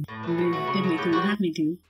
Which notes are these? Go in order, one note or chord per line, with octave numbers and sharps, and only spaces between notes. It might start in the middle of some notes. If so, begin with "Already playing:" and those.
A2
E3 A3
B2
A3 F#4
C#3
F#3 A3
A2 G4
G3 F#4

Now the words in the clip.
viết viết mấy thứ hát mấy thứ.